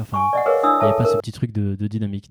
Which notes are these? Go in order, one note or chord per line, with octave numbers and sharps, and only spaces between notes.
G#5 C#6
D5 D#5 F#5
G#4 A#4 B4 C#5 D#5 F5
D4 E4 D#6 E6
G#4 A4 C#5 E5 A5
A#4